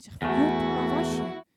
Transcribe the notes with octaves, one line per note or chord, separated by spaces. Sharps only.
E2 A3 E4 F#4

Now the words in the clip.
Zegt, Job, waar was je